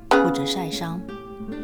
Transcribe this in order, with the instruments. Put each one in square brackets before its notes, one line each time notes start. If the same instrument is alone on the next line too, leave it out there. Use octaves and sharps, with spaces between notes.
[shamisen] C#3 B3 G#4